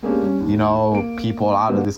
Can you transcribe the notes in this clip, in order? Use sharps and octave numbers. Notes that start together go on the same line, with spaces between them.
G#3 A#3 B3 C#4 D4 G4
G3 C#4
D#2
A#3 D7
D3 G3 A#3 F#4 G4 B4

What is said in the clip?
you know, people out of this